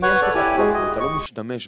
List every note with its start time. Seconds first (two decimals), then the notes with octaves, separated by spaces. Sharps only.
0.03 B4 C#5 F#5 C#6
0.21 A4 D5
0.35 E4 G4 G#5
0.58 G#3 F#4 G#4
0.74 D#5
1.00 C#6